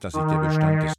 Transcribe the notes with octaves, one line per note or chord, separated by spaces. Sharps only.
D#3